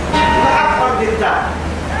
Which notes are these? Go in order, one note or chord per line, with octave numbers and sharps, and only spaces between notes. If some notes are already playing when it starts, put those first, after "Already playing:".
G3 G#3 D4 A#5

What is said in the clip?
ما حق عندنا